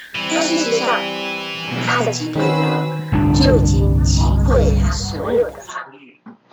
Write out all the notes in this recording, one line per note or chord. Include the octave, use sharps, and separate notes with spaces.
E3 G3 C4
B2
D#3 C4 C#4 F#4 B4 C5 E6
G1 C2 A2 D4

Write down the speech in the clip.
但事实上。他的疾病呢，就已经击溃了他所有的防御，